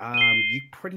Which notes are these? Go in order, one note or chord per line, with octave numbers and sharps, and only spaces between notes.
C7 D#7 G7